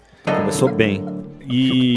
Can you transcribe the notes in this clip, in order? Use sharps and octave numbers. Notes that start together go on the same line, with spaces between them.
A2 D3 F#3 A#3 A4 D#5